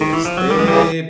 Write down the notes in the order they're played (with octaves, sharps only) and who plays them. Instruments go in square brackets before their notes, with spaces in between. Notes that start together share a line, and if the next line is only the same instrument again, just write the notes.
[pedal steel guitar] D#3
E3
F3
F#3
[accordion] F#2 [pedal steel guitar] G3
[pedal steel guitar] G#3
[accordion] C#3 E3 [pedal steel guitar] G3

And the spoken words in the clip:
este,